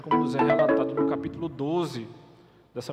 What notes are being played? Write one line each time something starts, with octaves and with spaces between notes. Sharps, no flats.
B3 E4 A4 B5
B3 E4 A4 A5
E5
D#5
C#4 E4 A4 C#5
C#4 E4 A4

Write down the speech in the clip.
como nos é relatado no capítulo 12 dessa